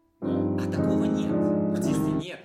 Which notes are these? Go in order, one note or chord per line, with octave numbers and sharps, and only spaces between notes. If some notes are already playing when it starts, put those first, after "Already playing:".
G2 F3 C4 D#4
F2 D#3 G#3 C4 D#4
G#2 F3 G#3 D4
C2 C3 D#3